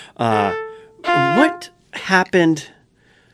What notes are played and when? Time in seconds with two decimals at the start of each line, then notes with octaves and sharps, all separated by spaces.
0.29 A4
1.05 F4